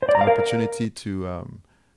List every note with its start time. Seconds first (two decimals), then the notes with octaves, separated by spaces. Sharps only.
0.02 C5
0.09 D5
0.15 A#5
0.21 F5
0.27 A#4